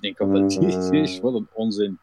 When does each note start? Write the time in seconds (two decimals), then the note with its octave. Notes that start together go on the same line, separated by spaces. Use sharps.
0.22 G2
0.56 F#2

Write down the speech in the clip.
denk ik altijd, jezus, wat een onzin.